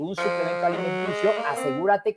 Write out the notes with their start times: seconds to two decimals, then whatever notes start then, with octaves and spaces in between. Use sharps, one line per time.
0.18 F3
0.73 G#3
0.77 F#3
1.07 G#3
1.37 A#3
1.57 C4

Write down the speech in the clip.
un suplemento alimenticio, asegúrate